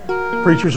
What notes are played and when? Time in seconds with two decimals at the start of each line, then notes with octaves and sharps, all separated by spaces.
0.09 F#4 A#4
0.33 A#3